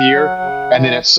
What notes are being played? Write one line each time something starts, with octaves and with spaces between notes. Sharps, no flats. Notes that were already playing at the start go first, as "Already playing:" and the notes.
Already playing: F#5
F#3
C#3
E3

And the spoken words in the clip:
year, and then it's